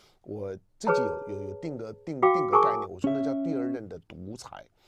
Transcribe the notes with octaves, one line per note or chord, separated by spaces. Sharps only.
G#4 B4 C#5 A5 A#5
F#4 F5 G5 D6
G#4 A#4 G#5 A5 C#6 D6
C#4 E5